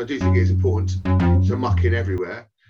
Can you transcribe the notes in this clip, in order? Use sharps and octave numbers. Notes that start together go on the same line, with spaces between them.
F#2
F#2
F2
F#2
G#2
F2
F#2